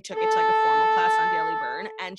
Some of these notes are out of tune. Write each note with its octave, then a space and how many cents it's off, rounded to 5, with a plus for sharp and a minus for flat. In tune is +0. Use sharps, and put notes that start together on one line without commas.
A4 -5